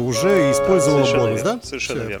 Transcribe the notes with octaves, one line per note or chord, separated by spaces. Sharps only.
C#3 C#5